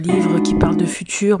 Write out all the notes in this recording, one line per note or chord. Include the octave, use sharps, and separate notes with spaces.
G#3 B3 D4 D#4 F4 F#4